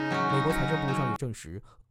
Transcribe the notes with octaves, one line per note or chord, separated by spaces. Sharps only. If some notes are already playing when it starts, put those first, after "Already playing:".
Already playing: C#3 D#4
F#3 C#4 F#4
C#3 D#4
F#3 C#4 F#4
C#3
F#3 C#4 F#4